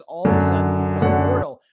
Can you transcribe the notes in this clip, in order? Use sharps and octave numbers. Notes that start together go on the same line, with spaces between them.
F#2 D3 F#3
F#2 D3 F#3 F#5